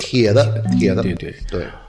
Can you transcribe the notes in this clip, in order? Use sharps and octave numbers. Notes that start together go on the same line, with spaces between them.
A2
F#3
B3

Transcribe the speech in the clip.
铁的，铁的，对对对。